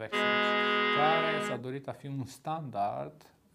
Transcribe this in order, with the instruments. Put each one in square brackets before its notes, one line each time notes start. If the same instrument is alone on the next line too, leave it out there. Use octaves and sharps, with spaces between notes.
[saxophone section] B2 G#3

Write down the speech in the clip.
Excellence, care s-a dorit a fi un standard